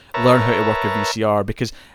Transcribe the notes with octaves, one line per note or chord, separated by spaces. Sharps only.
A#4 B4 C#5 E5 A5 A#5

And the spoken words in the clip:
learn how to work a VCR because